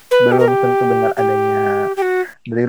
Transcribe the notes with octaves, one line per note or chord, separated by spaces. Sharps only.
B4
G4
A#4
G4
G4
G4
F#4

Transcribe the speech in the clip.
belum tentu benar adanya dari